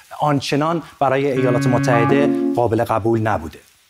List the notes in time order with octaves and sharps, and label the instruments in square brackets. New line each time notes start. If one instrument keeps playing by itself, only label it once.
[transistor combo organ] C#3
[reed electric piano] G#5 D6
A#3 C#4 F4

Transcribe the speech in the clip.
آنچنان برای ایالات متحده قابل قبول نبوده.